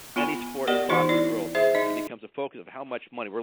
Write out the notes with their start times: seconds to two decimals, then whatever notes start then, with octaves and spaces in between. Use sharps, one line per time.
0.16 B3 F4 G#5 B5
0.67 B3 G4 A#4 D5 D#5 F#5
0.89 E3 B3 D#4 F4 C5
1.09 E4 D5
1.55 G#4 C5 E5
1.75 D#4 D#5